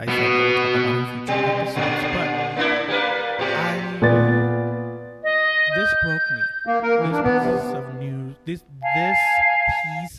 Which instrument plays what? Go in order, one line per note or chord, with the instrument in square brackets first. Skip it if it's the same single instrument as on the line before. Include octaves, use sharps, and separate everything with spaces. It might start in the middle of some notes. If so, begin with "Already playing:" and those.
[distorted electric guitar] B2 B3
[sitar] B2 G3
A#2 D3
A#3 D4 E4
G3 A#3 B4
A2 C3 G4
[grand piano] A#2 B3 D5 A6
[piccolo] D#5
G6
[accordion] A#3
A#4
E3
D4
B3
C3
[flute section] F5 G#5 A5